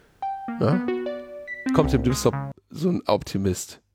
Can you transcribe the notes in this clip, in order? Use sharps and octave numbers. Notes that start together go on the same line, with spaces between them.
G5
A#3
B3
F#4
D5
B6
C4
C2
G#3
C#3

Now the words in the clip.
Ja? Kommt, Tim, du bist doch so ein Optimist.